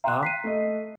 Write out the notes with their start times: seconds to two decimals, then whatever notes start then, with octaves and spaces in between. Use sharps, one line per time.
0.04 F5 G5 A#5 C6 F#6
0.23 B6 C7 D#7
0.44 A3 D#5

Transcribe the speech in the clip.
Ja.